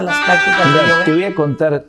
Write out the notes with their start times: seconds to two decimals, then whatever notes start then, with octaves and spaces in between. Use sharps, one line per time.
0.08 D4
0.23 G4
0.38 G4
0.53 E4
0.83 E4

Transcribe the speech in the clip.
las prácticas Mira, de yoga? te voy a contar,